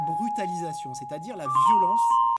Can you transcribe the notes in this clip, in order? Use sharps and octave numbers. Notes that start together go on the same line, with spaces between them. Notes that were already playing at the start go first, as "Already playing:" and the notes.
Already playing: G#5
D6
C6
A#5
C6